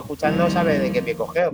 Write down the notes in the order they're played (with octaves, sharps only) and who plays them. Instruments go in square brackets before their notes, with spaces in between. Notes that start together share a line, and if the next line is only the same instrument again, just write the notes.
[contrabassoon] C2 [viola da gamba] D#3 F3 A#3